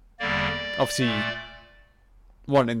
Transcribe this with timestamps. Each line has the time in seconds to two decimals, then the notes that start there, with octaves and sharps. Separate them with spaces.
0.20 E2 D3 G3 A#3 D5
1.00 A#2 A3